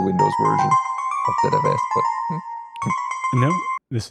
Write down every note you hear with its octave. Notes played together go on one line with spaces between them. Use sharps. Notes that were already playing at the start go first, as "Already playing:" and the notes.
Already playing: G#5
A#5
B5
C6
G5
C6
C6
C#6
D6
B5
A#5
B5
C6
C6
A5
A#5
C#6
C6
B5
C6
C6
C#6
C6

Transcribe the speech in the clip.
Windows version of ZFS, but hmm. No, this